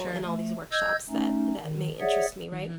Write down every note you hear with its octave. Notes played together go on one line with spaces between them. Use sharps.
A3
D#5 E6 G6 G#6
A3 C#4 D#4
D#3
G#4 C#5 D5 E5 F#5